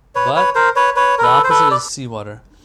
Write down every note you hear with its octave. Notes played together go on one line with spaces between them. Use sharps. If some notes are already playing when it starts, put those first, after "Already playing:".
B4 C#5
B4 C#5
A#4 C5
B4 C#5
B4 C#5
A#4
A4 B4
C5
A4 B4
D5